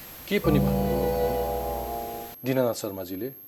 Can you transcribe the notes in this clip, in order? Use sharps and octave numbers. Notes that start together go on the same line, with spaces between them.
B1 E2 A#2 C#3 G3 B4